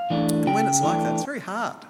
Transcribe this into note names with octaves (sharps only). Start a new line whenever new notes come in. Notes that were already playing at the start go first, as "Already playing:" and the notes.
Already playing: F5
E3 A3 D4
C#3 G5
E3 A3 D4